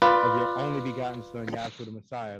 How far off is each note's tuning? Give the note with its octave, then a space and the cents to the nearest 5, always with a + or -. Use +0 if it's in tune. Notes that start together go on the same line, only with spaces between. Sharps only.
F4 +0 B4 +0 D5 +20